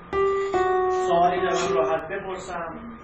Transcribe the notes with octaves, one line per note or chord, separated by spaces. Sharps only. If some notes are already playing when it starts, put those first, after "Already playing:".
G4
F#4
F#4
G4